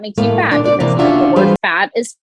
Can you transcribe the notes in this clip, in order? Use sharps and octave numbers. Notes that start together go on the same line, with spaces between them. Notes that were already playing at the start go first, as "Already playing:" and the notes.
A2 A3 A#3
A#2 D3 D4
C4 D5
C3 E3 A#3
C#4 D4 F4 F#4 E5 F#5
E3 G3 F4 G#4 B4 C5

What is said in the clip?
makes you fat because, you know, the word fat is